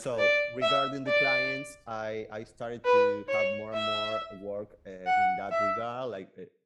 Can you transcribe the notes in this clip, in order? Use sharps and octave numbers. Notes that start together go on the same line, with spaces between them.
D5
E5
D5
B4
C#5
E5
F#5
E5